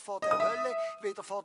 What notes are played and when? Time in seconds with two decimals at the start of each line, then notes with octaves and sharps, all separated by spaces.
0.22 D#5
0.31 D#6
0.40 E5